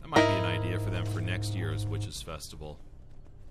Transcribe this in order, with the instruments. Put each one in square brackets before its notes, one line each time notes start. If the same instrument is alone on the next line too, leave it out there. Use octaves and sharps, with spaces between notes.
[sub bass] G#2 [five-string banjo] D#4 E4 A#4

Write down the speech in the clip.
That might be an idea for them for next year's Witches Festival.